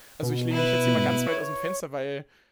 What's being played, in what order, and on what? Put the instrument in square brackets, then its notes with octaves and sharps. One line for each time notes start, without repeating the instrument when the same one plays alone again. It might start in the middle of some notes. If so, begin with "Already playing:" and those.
[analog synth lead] B2
[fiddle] E4 B4
[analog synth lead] C#5